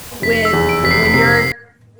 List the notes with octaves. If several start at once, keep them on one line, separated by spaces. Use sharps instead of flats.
F1 B6
E6
E2
D7
F1 B6
C7
B6
C3 C7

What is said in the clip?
with when you're